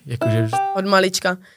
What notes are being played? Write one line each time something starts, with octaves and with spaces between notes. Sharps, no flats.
E4
G4